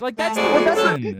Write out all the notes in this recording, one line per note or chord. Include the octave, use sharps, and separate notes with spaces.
A3
F2 G#3 F#4 C5 D5
F#3 C#4 A4